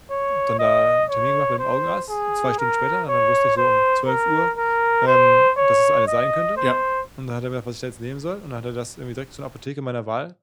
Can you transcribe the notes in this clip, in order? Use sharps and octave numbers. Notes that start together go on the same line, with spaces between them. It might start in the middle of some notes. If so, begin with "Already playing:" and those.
C#5
D#5
C#5
C5
G#4
A#4
C#5
C5
A#4
A#4
C5
C#5
D#5
C5